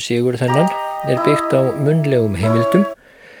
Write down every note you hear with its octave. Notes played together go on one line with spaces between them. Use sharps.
G4 D#5 A#5
E4
E4 C#5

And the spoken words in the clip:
Sigurð þennan er byggt á munlegum heimildum